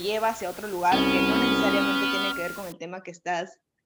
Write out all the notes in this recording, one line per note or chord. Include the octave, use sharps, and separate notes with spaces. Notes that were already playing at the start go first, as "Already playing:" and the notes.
C2 B3 C#4 F6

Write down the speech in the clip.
lleva hacia otro lugar que no necesariamente tiene que ver con el tema que estás